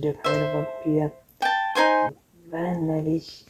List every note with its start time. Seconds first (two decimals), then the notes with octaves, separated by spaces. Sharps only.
0.24 C5 E5
1.42 G5 A5
1.75 D#4 C5 G#5 C6